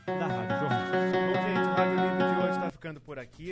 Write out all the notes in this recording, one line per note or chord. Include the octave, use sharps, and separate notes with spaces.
F#3
F#4
C#4
F#4
F#3
F#3
F#3
C#4
F#3
F#4
C#4
C#4